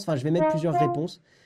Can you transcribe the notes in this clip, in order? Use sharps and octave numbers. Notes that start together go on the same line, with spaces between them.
D#4
F4